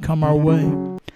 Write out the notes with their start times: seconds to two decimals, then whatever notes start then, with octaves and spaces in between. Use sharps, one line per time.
0.24 C#3
0.35 D3
0.47 C#3 E3
0.62 D3 F#3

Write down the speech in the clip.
come our way.